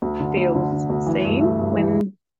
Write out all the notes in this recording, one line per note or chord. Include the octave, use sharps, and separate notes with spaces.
D2
D3
D2
D3
D3
D2
E3
G2
A3
G2
E3